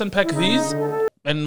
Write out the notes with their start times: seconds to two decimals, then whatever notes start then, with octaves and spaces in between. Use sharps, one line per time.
0.23 E4
0.33 C#3 D#4
0.50 D#4
0.67 D3
0.78 A4
0.90 A4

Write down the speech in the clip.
unpack these and